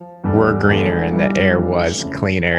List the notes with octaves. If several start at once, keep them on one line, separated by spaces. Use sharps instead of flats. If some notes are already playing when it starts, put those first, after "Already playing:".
Already playing: F3
E2 D3 G3 D4 A4
E1 E2 D3 F3 A3
G1 G2 E3 G3
F1 E2 E3 A3 D4
D2 C#3 F3 C#4 E4